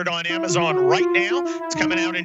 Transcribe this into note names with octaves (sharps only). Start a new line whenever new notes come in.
E4
F4
F#4
F4
F4
E4
E4
D#4
E4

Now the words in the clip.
it on Amazon right now. It's coming out in